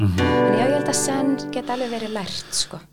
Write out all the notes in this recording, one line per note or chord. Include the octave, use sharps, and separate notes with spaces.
B2 D3 G3 D4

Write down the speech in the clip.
Þannig já, ég held að senn get alveg verið lært, sko.